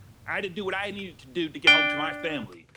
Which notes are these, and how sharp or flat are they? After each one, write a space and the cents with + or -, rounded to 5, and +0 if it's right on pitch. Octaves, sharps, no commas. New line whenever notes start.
D4 +0 G5 +0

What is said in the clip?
I had to do what I needed to do to get home to my family.